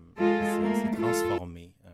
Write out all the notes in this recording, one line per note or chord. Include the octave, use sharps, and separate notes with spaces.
G#3 F4 A4
A3 A#3
F4 A4